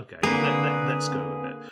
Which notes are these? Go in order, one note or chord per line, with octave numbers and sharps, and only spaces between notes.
D3 A#3 C4 G#4 B4